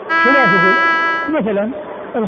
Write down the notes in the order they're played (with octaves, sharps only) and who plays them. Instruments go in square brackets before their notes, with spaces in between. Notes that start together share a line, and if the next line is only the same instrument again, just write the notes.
[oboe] E4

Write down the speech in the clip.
خلافه. مثلا